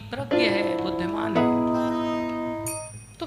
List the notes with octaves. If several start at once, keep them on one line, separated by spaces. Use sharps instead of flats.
D4 E4 F4 C5
B3 G#4 D#5 E5 F#5 A#5 D#6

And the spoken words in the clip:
प्रज्ञ है, बुद्धिमान है। तो